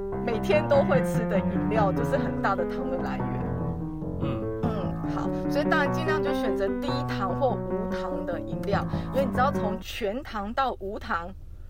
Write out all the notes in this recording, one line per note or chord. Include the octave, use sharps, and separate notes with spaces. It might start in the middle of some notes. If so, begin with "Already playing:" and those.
Already playing: G3
C2
C2
A#2
C2
F3
F3
F#2
D3
E2
C#3
B3
B3
G#3
C4
C2
B2
F1
E2
D#3
F1
A2
A3
A1
A1
D3
F#3
D3
F#3
B2
G3
C4
G3
B3
B2
B3
B2
F#3
F#3
F#3
D4
A2
F3
A1
A1
G2
G1
F#3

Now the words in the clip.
每天都会吃的饮料，就是很大的糖的来源。嗯嗯，好，所以当然尽量就选择低糖或无糖的饮料，因为你知道从全糖到无糖，